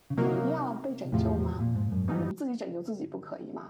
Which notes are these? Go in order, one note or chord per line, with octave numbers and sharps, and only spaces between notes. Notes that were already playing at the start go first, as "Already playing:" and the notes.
C#3
C3 F#3 A#3 D#4 F#4 A#4
E2 A2 C3 F3
A#2
G#2
F#2
E3 G3 B3 D#4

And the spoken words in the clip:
我们一定要被拯救吗？啊，我们自己拯救自己不可以吗？